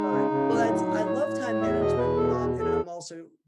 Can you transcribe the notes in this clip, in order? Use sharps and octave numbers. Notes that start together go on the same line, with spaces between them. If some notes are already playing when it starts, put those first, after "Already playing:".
Already playing: G#3 D#4
C#3
C#3
A2
F#3
A2
A2 C#5
A2
A2
E2 E5
B2 D#5
E2 B4
B2 A4
E2 F#4
E2 A4